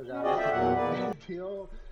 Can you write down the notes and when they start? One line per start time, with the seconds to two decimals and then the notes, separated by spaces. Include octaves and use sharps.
0.11 C#4
0.23 C4 F4 F#4 G#4 D5 D#5
0.37 A3 F4 D5 E5 G5
0.51 E2 A#2 F#3 F#5
0.75 E2 B2 A#3 B4 D5
0.93 F#3 B3